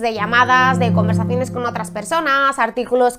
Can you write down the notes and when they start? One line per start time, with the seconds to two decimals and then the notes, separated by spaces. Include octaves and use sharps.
0.13 G#2 F3